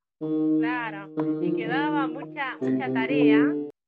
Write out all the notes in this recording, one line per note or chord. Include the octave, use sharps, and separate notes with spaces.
D#3
D#3
F3
D#3
C3
C3
D3